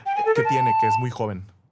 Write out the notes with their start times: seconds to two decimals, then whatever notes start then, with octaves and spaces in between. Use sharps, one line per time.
0.06 G5
0.16 G#5
0.25 A4
0.35 A#4
0.45 A5